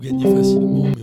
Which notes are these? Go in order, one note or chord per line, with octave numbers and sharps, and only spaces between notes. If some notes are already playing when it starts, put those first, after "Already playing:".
C4
G3
C3
G3
C#3